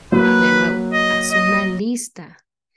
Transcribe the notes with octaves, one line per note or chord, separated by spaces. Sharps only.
F#3 A#3 B4
D#5
D#5